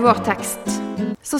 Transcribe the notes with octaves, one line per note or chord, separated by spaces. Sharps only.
G2 F#3 A#3 B3 C#4 E4
A#3 F#4 C5 D5
G#3 C4 E4 F#4 G#4
F#3 G#3 A3 B3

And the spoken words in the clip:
vår tekst så